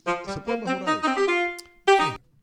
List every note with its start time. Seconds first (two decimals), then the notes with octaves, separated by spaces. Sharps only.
0.05 F3
0.25 G3
0.45 A#3
0.65 C4
0.85 D#4
1.02 D#4
1.05 C4
1.17 G4
1.26 F4
1.86 G4
1.98 D#4